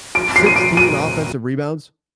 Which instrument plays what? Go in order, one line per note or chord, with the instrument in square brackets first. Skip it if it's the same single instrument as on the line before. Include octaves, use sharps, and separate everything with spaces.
[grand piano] D7
C7
D#7
D7
D#7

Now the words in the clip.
16 offensive rebounds